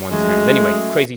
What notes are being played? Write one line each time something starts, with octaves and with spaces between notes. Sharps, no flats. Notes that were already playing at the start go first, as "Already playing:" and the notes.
F#3 G#3 A3 C#4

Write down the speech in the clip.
one's hands. Anyway, crazy